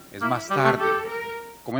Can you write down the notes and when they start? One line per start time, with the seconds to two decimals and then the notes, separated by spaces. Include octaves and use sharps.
0.21 A#3 E4
0.50 G3 G4
0.64 A3
0.78 G4 A4
1.07 A#4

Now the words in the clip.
Es más tarde, como